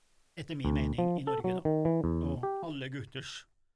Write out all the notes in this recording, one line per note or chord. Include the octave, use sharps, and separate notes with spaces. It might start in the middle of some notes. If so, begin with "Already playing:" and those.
D2
F3
A4
F#3
D#3
E3
E2
G4